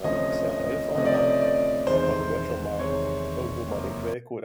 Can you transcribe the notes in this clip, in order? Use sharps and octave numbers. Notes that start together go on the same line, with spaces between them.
D2 C3 F3 A3 C#4 D#5
D#5
D2 C3 F3 A3 C#4 D#5
D5
D#5
D5
E2 C3 D#3 G#3 C5
E2 C3 D#3 G#3 C#5
F2 C3 F3 A#3